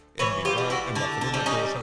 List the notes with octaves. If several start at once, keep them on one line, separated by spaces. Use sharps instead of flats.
E3 B4 C#5
F4 G4
G3
E4 F#4
D3 D4
D4
G3
C#4 D#4